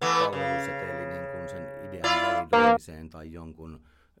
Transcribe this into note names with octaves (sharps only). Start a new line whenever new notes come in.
E3 A3 B3
C#3
E4 F4 D5
G2 A#3